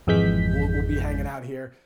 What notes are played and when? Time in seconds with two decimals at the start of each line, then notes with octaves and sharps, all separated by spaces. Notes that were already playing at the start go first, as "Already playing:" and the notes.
0.07 G#1 F2 E3 G#3 G6 B6